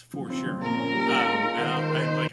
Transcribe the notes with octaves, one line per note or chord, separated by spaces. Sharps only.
F3
C4
F3
A#2 A#4
C#4
G3
F4
G#3
F4
D#3 C5
D#3
D#3
D#4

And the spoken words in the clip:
for sure. Um, and I, I, like